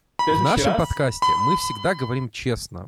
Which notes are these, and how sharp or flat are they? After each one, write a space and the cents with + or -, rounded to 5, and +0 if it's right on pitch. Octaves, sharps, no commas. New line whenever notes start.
B5 -25
B5 +30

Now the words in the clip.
В нашем раз подкасте мы всегда говорим честно.